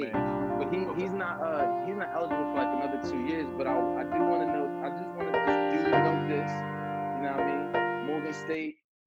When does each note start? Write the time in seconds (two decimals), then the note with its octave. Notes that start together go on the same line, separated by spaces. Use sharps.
0.13 C2 A#2 G3 D4 G4
0.41 D4
0.50 F4
1.59 F4
2.31 D4
2.57 D4
3.03 F2 F3
3.68 D4
3.76 F4
4.12 F4
4.20 D4
4.27 F4
4.48 F4
5.20 G4
5.34 A#4
5.47 D4 G4
5.85 G4
5.93 G2 D3 G3 F4 A#4
7.38 F4 A#4
7.74 F4 A#4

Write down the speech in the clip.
man. But he Okay. he's not uh he's not eligible for like another two years. But I I do want to know. I just want to just duly note this. You know what I mean? Morgan State